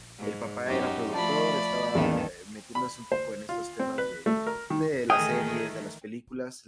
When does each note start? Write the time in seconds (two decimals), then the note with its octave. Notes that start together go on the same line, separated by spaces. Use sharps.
0.19 G#2
0.66 F#2 D#4 F#4 G4
1.14 F3 A3 D5 A5 B5
1.95 A1 E2 D#3 A#3 A4
2.75 B5
3.12 C5
3.49 F4
3.80 C4
3.98 B4
4.26 A3
4.47 A#4
4.70 D#3
5.10 D#3 E3 A3 G#4 G5 D#6 F6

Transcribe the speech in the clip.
El papá era productor, estaba eh, metiéndose un poco en esos temas de, de las series, de las películas.